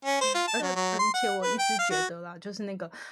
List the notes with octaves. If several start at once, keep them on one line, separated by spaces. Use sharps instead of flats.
C#4
C5
F4
A5
F#3
F#3
C6
F#5
B4
G5
F5
F#4